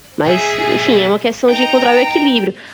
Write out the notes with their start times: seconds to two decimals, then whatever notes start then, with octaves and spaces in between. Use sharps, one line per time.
0.27 B1 G#4 E5
1.49 D#4 G5 A#5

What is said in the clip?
Mas, enfim, é uma questão de encontrar o equilíbrio.